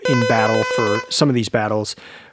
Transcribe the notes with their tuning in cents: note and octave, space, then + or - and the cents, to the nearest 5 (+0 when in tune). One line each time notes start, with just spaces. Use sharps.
B4 +35